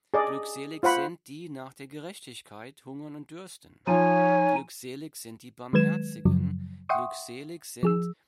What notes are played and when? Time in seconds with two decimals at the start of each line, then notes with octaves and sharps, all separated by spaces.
0.14 G#4 D5 D#5
0.83 F4 C5 F#5 B5
3.87 F3 D#4 C#5 G#5
5.73 D#3 F#3 G#3 B4 G#6 E7
6.25 F#2 C#3 F3 F#3
6.89 E5 F#5 G5 C6 C#6 D#6
7.83 F3 G#4 E6